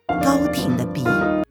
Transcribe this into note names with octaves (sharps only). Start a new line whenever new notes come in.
F1 D#2 D3 F3 F5
D5
D5
D5
G1 G2 F3
D#2 D#3 G3 F4
D#4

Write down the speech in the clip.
高挺的鼻，